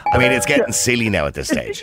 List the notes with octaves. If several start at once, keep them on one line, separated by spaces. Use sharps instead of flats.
G#5
B4
D5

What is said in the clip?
I mean, it's getting silly now at this stage.